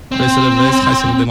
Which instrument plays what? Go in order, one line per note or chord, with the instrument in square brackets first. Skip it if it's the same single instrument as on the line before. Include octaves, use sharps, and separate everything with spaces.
[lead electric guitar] C4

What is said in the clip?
vrei să le vezi? Hai să vedem